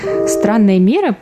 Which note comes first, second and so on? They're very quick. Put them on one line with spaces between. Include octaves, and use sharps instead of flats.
G4 D#5 A4 E4